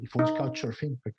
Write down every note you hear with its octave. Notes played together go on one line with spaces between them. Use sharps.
D#4